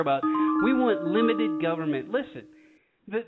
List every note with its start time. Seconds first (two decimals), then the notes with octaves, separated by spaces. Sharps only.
0.23 D#4 D#6
0.34 C6
0.39 D#4
0.47 D6
0.55 D#4 F6
0.72 D#4
0.89 D5
1.06 D#4
1.16 D6
1.21 D#4 D#6
1.39 D#4